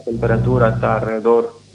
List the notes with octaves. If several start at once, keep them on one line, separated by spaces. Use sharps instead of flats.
B1 A2